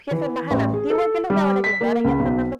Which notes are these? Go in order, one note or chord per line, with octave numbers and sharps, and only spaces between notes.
E3
A1
G#4
A4
G3
B6
A#3
C#2
B1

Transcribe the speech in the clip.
jefes más a la antigua que los de ahora, que los de ahora ya están dando